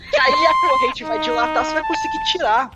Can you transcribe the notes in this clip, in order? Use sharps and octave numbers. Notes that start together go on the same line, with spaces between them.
C6
D#4
A5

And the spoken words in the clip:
E aí a corrente vai dilatar, você vai conseguir tirar.